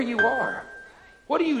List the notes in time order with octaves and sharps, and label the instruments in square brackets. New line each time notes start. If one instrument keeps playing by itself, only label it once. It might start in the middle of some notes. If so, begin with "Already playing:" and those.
[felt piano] G6